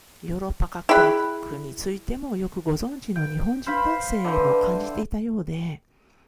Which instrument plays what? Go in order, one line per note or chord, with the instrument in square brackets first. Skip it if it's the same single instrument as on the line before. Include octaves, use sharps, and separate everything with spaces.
[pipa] E4 B5 [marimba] G#4 G5 F#6
[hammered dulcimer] G5
C5 F5 B5
D3 E3 C5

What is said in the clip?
ヨーロッパ各国についてもよくご存知の日本人男性も感じていたようで、